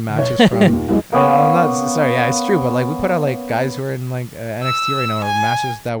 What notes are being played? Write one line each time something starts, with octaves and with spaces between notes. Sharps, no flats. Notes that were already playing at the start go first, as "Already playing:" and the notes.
C#5
G3
D#2 A#2
C2 F#2 G#3
A#3 B3 C#4 G5
E6
G#5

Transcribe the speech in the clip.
matches from. I'm not sorry. Yeah, it's true, but like we put out like guys who are in like uh, NXT right now, or matches that